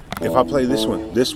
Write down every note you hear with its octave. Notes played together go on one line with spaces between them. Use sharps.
E2
A2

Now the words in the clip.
if I play this one, this